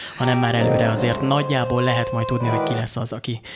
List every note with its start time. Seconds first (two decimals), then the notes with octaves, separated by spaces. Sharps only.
0.21 G4 D5 A#5
0.54 D3 F#3 G3 A#3 C4 D#4
0.95 F#3 G#3 A3 C#4 C5
1.16 C5
2.39 D#3 E3 F#3 G#3 B4 D5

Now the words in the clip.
hanem már előre azért nagyjából lehet majd tudni, hogy ki lesz az, aki